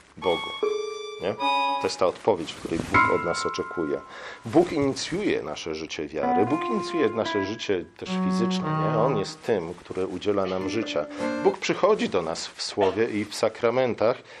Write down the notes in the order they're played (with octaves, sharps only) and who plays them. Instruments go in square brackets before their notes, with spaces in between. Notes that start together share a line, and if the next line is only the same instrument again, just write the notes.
[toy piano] A5 D6 [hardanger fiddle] C#6
[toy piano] G#4 A4 [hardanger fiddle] D6
[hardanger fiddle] C#4 D#6 [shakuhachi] B5
[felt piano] B5 C6 E6 F6 C7 C#7
[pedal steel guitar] B3
F4
E4
[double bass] F#3
D#3
[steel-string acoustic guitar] D4
[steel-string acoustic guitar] A#3 [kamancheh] D4 [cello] C5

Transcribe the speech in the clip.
Bogu. Nie? To jest ta odpowiedź, której Bóg od nas oczekuje. Bóg inicjuje nasze życie wiary, Bóg inicjuje nasze życie też fizyczne. Nie? On jest tym, który udziela nam życia. Bóg przychodzi do nas w Słowie i w sakramentach